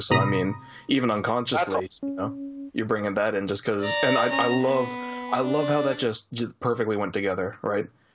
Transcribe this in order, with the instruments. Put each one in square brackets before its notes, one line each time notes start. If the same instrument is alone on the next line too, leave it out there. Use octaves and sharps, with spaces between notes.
[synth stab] A2 C3 A#5 B5 D#6 A#6
[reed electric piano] C#4
[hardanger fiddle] D5 A#5
C#4 A#5
B3
D4